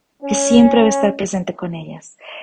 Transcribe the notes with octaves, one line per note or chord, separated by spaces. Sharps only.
C#4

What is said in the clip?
que siempre va a estar presente con ellas.